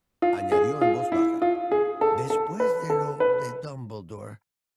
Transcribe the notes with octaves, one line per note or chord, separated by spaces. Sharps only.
F4
G#4
F4
E4
F4
G#4
A4
A4
B4
A4
B4